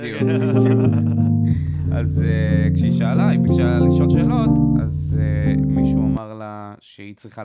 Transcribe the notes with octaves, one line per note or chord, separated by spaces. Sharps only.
A#2 G#3 C4 G4
A#2 G#3 C4 G4
G#2 D#3 A#3
G#2 D#3 A#3
G1 F2 D3
G1 F2 D3
F2 D3 F3
F2 D3 F3
C3 F3 A#3
C3 F3 A#3
F2 D3 F3 C4 F4
F2 D3 F3 C4 F4
C2 C3 D#3 A#3 D4
C2 C3 D#3 A#3 D4
G1 F2 D3
G1 F2 D3
D2 D3 G3 C4
D2 D3 G3 C4